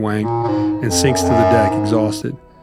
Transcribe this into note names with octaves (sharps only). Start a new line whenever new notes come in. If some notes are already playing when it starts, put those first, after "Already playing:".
A#2
A#2
G#2
F2
F#2
F2
F#2
G#2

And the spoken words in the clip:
Wang, and sinks to the deck exhausted.